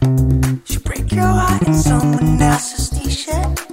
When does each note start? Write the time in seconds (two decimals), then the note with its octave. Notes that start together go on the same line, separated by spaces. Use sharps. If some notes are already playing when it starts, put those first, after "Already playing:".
0.02 C3
1.12 G#2
1.49 G2
1.61 F3
1.67 D#3
1.86 D3
2.03 D3
2.21 D#3
2.40 D3